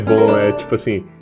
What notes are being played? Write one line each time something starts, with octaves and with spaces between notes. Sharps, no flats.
C#4
A#4
D4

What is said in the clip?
bom, é tipo assim.